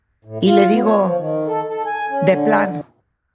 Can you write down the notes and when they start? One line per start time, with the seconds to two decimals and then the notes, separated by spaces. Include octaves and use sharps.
0.25 A2
0.45 F4
0.72 B3
0.84 C#5
1.03 F3
1.17 D#3
1.47 A4
1.69 A4
1.86 G#5
2.10 C#4
2.28 D3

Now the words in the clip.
y le digo, de plano,